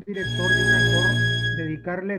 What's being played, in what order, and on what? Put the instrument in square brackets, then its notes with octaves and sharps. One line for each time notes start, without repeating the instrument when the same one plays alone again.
[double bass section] A#1 [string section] G#6